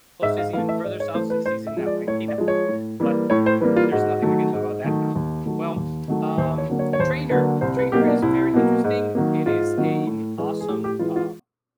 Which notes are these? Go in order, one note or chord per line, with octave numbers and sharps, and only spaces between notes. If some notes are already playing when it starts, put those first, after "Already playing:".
G#2 E5
F5
E3 A3 F5
E5
G#2 D5
C#5
E3 A3 C5
B4
A2 C5
E5
F3 G#3
D5
A2 C#5
D5
F3 G#3
C#5
A2
E3 G3 A#3
A2 C#5
C5
E3 G3 A#3 B4
F4
G#2 F#4
D#3 F#3 A3
G#2
D#3 F#3 A3
D#2
D#3 F#3 A3
D#2
D#3 F#3 A3
D#2 C5
C#5
D3 F#3 A#3
C#5
C#5
D#2 C5
D3 F#3 A#3 B4
C2 C5
B4
B2 F#3 A#3 G4
D#4
D4
C2 E4
B2 F#3 A#3
G#2
D#3 F#3 A#3
G#2 F4
D#3 F#3 A#3
A2
E3 G#3
G#4
A2 G4
G4
E3 G#3 F4
F4